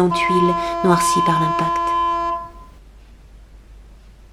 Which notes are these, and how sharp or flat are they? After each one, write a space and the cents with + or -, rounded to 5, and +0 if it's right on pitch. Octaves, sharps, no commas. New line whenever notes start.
F4 -45